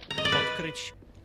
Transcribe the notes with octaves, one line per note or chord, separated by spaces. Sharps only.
A#5
D#5
D5
B4